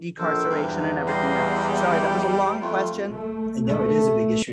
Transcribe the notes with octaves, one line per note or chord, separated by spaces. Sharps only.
A#1 A4 A#4 C5
E2 G2 G5
G3 D#5 F5 C6
G#3 G5
F2 A3 F4
A3
A3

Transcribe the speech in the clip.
decarceration, and everything else. Sorry, that was a long question. I know it is a big issue,